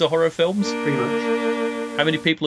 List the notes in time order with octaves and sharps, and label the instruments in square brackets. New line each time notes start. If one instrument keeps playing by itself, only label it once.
[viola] A#3 D4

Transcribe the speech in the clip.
of horror films. Pretty much. How many people